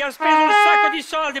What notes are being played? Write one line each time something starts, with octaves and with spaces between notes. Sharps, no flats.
D#4
G#4